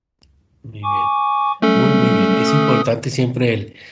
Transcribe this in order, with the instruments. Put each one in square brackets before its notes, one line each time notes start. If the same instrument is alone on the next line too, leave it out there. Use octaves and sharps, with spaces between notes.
[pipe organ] G#5 C#6 D6
[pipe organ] F#3 G3 [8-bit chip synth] A3 C#4 A4
[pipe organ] D#6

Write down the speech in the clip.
Muy bien, muy, muy bien. Es importante siempre